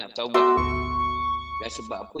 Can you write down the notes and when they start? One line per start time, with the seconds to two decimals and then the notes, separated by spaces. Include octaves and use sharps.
0.34 A3 B3 F#4 E5 C6 D6
0.57 G#1 D2 C#6